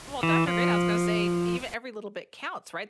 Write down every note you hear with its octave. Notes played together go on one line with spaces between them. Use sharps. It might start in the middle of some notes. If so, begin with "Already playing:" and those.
E3
F3